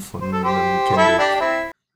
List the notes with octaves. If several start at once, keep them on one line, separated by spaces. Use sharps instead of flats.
C5
A4
G4 C5
C5
E4 A4
D4 G4
D4
C4 E4